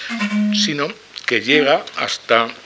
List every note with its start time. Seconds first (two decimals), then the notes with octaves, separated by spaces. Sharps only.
0.09 A#3
0.19 G#3
0.30 G#3
1.51 C4